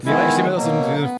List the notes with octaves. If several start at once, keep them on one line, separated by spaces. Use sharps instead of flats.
D#3 G#3 B3 E4
B2 F#3 A#3
B3